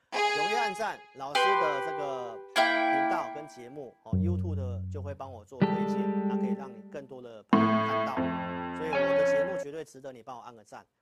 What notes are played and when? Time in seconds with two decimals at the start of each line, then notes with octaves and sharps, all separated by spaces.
0.14 G#4
1.35 G4 B4 C6
2.56 A#3 E4 G5
4.13 F#2
5.62 G3 G#3 G4 A4
7.53 A2
8.17 F2
8.93 C#5 G#5